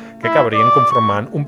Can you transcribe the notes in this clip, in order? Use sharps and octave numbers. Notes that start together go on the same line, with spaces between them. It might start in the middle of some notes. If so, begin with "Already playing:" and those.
E4
D5
C#6